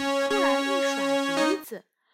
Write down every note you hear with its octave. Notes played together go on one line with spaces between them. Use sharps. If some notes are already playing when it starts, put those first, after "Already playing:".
Already playing: C#4 C#5
C#4 C#5
D#4 D#5